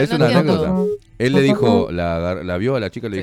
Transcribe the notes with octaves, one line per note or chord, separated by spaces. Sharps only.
D#3 A#4
F3 C#5
F#3 B4
A#4
F#3
G#4
F#3 A#4
G#4
G#3 F#4
G#4
A#3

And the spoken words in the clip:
Es No una entiendo. anécdota. Él le dijo, la, vio a la chica, le Sí.